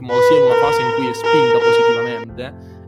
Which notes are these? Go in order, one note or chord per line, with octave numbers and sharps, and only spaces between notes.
B4
A#4
A#4
A#4